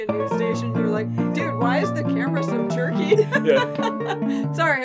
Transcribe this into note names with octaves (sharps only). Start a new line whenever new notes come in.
A2 D5
C#5
F3 A3 A#4
C#5
A#2
F3 A#3 D4
A#2
F3 A#3 D4
A#2 C#5
F3 C#4
A#2 D5
F3 C#4
E3
C#5
G3 A#3 D5
D5
E3 E5
G3 A#3
D3
A3 D4
D3 D5
A3 D4 C#5
D3 A#4
A3 C#4
D3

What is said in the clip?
a news station. And they're like, dude, why is the camera so jerky? yeah. Sorry,